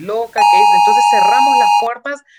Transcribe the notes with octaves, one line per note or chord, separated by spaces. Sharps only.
G#5 A#5